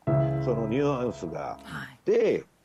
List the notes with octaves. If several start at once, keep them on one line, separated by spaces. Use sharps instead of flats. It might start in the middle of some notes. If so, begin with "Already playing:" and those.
C#2 C#3 E3 E5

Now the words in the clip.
そのニュアンスが。はい、で、